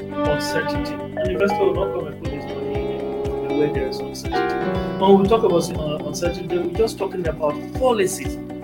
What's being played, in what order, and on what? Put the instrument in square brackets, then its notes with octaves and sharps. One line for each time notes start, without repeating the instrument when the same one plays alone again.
[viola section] D4
[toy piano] D#5
A#4
G#5
G4
B4
[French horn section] C#3 G3 A3 F4 G#4
[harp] F4 G4 A#4 F#5 G#5
E3 F#3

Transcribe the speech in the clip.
uncertainty. An investor will not come and put his money in where there is uncertainty. When we talk about uh, uncertainty, we're just talking about policies